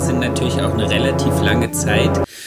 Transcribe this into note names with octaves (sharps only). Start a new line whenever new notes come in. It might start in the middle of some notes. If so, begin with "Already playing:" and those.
Already playing: F2 C#3 E3
A3
A#3
D4
F2 C#3 E3 G3 D4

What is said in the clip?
sind natürlich auch eine relativ lange Zeit,